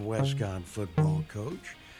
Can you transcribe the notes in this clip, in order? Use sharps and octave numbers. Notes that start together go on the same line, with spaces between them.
C#3
D#3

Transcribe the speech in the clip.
WestConn football coach,